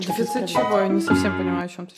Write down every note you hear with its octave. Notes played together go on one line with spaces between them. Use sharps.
G#5
D#5 F#5 B5
E4
F#2 F6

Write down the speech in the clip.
Дефицит чего? Я не совсем понимаю, о чем ты.